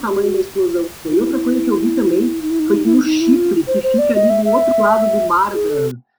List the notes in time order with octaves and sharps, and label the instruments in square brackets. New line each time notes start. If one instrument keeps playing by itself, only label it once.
[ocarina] G4
F#4
F4
E4
D#4
E4
D#4
E4
D#4
E4
D#4
D#4
E4
F4
C5
C5
D5
D#5
E5
E5
G#4
A4